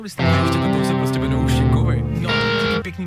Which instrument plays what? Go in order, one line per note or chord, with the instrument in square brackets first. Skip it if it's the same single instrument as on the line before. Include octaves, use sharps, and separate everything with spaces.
[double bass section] F#2 E3 [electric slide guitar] C3
[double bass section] G3
D2 A#2
[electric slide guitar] G#3 A#4